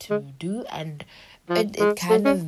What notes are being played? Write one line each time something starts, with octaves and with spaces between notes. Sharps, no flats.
G#3
F3
G#3
A3
C#4